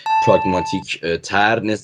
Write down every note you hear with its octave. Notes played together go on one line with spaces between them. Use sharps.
A5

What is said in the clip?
پراگماتیک تر